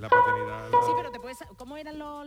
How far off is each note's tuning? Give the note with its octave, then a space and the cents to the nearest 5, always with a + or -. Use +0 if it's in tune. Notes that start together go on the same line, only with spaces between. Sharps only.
B4 -20
B4 -35